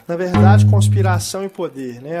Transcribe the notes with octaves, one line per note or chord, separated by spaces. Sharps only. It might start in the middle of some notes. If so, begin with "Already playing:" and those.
G#2